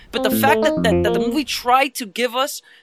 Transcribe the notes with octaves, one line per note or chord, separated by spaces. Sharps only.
C4
A2
A3
D#4
F2
F3
A#3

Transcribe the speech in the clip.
But the fact that that, that the movie tried to give us